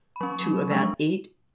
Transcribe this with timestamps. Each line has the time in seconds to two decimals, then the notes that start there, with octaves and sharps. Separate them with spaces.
0.16 B5
0.21 F#3 C#4 C#6
0.71 F3 G#3 D4 C#6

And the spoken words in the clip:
to about eight